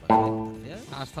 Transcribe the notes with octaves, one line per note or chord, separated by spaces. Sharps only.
A2